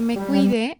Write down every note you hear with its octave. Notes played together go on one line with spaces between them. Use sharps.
G3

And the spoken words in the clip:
me cuide,